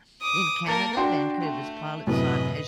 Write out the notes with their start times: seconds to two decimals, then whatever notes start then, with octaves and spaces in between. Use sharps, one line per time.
0.22 D6 D#6
0.66 A#3 A#4 A5 A6 C#7
0.97 D4 F#4 G5 C6
1.41 A3
2.07 F#2 A2 C3 B4 D#5